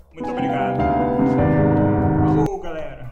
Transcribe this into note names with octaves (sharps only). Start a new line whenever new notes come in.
B3 G#5
C3 G5
F5
G3
D2 F5
B3
C3
G#1 D5
G#2
G3
G#1
G#1